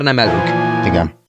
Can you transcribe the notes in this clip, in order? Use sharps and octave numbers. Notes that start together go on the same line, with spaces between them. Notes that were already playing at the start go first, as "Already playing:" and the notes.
A#2 E3 F3 G#5